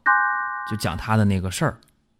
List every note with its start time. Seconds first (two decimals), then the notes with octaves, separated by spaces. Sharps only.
0.06 G#5 C6 D6 F#6 G6 A#6